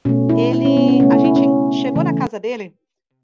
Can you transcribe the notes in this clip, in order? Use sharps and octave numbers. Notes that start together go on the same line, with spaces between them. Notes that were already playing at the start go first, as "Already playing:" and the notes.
B2 A3 C#4
E4
E4
C#4
B3
C#4
C#3 A3 C#4
E4
E4
C#4
C#3 E3 A3